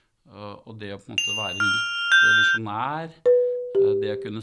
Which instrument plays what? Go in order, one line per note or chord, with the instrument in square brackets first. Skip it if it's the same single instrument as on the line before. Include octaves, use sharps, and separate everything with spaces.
[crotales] F7
F6
G6
[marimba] B4
G4